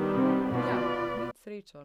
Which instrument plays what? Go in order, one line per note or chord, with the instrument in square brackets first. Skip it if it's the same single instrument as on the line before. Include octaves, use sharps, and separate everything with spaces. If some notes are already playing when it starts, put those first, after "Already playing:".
Already playing: [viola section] D#3 G3 B3 D4 G4
[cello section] C3
[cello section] B2 [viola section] B3 F4 B4 D5